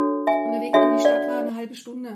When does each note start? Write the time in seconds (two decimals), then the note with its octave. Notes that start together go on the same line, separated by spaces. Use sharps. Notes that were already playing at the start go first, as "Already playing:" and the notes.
Already playing: D4 F#4 A4 C#5
0.27 E5 G#5
0.73 D4 F#4 A4 C#5 E5 G#5
1.05 D5 F#5